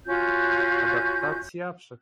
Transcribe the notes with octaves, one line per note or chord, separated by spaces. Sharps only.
C#4 F4 F#4 G6